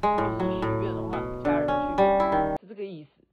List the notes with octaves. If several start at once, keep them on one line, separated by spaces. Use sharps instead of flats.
G#3
A2
F#3
A2
B2
D3
C#4
G3
E4
D#3